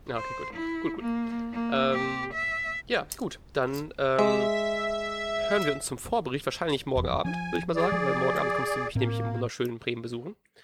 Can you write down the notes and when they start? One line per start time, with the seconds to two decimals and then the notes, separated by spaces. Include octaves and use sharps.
0.16 C5
0.53 E4
0.99 A#3
1.52 A#3
1.92 G4
2.33 E5
4.19 G#3 E5
6.95 F1 E2
7.25 F3 G#5
7.76 G#4 D5
7.92 F3
8.95 A2 A#3 C4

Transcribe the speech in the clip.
Ja, okay, gut. Gut, gut. Ähm, ja, gut. Dann ähm, hören wir uns zum Vorbericht, wahrscheinlich morgen Abend, würde ich mal sagen, weil morgen Abend kommst du mich nämlich im wunderschönen Bremen besuchen.